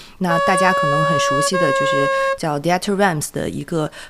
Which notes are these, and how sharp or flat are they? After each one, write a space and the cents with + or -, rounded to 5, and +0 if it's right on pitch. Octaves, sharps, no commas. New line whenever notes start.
C#5 +25
C#5 -40